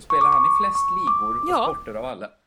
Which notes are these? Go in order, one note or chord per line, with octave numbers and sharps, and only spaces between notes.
C#6
D6
C#6
C#6
D6